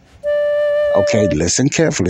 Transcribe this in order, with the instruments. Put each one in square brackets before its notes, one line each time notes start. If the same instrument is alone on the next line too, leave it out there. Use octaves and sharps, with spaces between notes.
[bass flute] D5